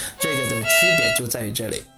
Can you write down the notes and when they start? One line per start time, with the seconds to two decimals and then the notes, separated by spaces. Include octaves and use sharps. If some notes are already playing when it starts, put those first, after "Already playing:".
0.20 C#5
0.64 E5 F6